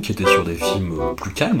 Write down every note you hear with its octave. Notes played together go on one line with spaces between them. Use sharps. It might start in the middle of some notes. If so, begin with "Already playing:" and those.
G3 C4 G4 B4
F#3 B3 D4 G4 B4
C3 E3 B3 F#4 B4